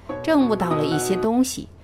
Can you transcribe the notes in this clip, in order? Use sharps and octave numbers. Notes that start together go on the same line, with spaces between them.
B2 C#5 C#6
B2
E6
B2 D#5 D#6
F#5 F#6
D#4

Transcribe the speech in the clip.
证悟到了一些东西。